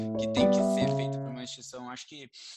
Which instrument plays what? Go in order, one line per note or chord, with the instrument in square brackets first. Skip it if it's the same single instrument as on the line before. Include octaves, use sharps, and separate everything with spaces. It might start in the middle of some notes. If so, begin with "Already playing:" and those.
Already playing: [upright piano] A2
[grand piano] C#5
[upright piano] G3 B3 [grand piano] D5
[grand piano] E5
[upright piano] C#3